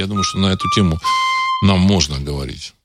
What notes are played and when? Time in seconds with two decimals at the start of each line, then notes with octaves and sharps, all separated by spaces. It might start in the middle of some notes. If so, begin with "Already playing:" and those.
0.16 D#6
0.60 D6
1.04 C6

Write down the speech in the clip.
я думаю, что на эту тему нам можно говорить.